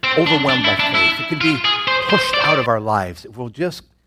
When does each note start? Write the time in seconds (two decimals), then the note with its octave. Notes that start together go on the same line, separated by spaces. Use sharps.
0.04 C4
0.27 D4
0.49 D4
0.65 E4
0.80 D4
0.95 E4
1.41 F4
1.65 G#4
1.88 C5
2.10 C5
2.34 D5
2.41 C5
2.45 D5